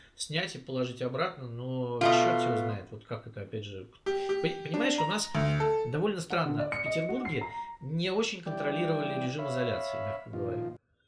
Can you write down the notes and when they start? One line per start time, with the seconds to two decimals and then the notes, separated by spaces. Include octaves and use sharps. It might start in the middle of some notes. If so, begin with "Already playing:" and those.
2.01 B2 A3 F4
4.06 G4
4.29 G4
4.74 D4
4.98 A#5
5.35 D2
5.60 A4
6.30 F#5
6.46 D3
6.60 D5
6.72 C#7
6.86 D#5
7.09 F#4
7.25 C7
7.41 A#5
8.46 E3 G3 D5 G5
9.39 C#5 E5 F5 B5
10.33 A#2 D#3 F3 F4